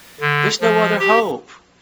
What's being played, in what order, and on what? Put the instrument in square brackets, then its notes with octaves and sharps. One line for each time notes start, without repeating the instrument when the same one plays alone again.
[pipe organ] D3
F3
G4